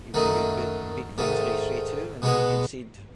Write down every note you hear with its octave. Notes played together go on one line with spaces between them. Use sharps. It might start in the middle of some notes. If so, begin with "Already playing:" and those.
F#2 D#3 F#3 A3 D#4
G#2 D#3 A3
B2 G#3 B3 F#4